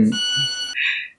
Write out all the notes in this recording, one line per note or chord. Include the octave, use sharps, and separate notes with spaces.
F#6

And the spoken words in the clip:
うん